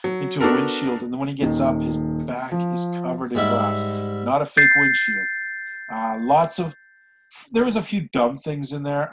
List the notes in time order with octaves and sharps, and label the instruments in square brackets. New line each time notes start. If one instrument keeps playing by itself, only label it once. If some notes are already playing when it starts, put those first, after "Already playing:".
[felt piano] F#3
B3 D4 F#4 A4 A#4
D#1 D#3
F3
[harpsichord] G#2 G3 E4 E5
[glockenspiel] G6 A6 C7